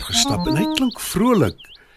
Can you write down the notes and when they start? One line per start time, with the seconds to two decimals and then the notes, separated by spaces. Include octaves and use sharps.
0.14 A#3
0.24 C#4
0.35 F3
0.46 D#4
0.57 D#4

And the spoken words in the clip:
gestap en hy klink vrolik.